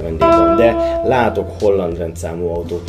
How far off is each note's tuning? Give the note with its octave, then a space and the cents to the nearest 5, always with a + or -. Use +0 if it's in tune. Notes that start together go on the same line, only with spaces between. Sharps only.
E4 +25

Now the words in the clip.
vendég van, de látok holland rendszámú autót,